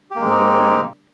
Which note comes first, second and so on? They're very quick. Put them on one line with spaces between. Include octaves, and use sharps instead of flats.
G4 A#3 G#3 C4 D#4